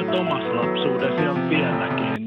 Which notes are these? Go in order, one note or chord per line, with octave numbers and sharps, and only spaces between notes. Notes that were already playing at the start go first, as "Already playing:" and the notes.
Already playing: A2 F#3
E4
E4
B3
F#3
B3
B3
F3
C3
F1
F1
C3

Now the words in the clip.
että omassa lapsuudessa ja vieläkin,